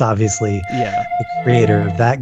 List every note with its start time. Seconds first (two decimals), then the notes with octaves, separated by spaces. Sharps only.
0.23 F5
1.30 E3 A4 E5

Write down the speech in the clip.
obviously yeah. the creator of that